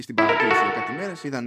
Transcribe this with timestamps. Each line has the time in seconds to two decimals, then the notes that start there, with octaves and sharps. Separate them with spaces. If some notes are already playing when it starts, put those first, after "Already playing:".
0.18 E4
0.29 A#4
0.40 A4
0.51 F#4